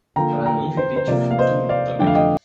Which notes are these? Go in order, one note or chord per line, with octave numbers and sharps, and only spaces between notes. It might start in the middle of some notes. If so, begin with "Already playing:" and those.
D3 F3 A#3 G5 A#5
G5 A#5
C5
C5
C3 F3 A#3 D5
F5
C5 D#5
D5 F5
F2 D3 A3 D4 G5
F5
D#5 G5